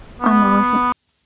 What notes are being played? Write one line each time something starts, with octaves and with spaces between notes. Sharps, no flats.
B3